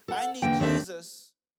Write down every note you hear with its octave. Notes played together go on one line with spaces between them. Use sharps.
A4 F#5
E2 D3 A#3 G5
D#2 D#3 C4 D4 A4 E5